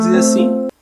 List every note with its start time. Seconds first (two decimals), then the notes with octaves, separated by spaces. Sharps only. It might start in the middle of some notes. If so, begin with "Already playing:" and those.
Already playing: A3
0.14 C4
0.39 F4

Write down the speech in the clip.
dizer assim,